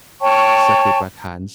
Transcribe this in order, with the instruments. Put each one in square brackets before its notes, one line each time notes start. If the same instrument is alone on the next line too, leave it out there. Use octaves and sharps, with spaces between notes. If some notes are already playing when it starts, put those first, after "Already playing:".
[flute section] C#5 G5 A5 C#6